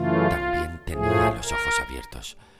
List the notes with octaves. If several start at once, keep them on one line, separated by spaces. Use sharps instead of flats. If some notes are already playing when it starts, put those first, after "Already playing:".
Already playing: F#2 C#3 E3 A3 F4
A2 F3 A3 G#4
A#4